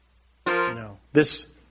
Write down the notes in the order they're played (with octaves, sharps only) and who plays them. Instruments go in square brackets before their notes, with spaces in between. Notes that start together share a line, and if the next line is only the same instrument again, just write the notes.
[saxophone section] F3 A#4 [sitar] F4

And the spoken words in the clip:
you know, this